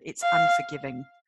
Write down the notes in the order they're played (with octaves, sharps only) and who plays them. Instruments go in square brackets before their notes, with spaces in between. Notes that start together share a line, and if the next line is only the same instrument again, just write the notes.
[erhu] F5